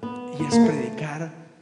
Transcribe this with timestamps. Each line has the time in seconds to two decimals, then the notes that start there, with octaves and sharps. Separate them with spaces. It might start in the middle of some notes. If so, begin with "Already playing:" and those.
0.03 B3
0.40 B3
0.52 A#3
0.64 A3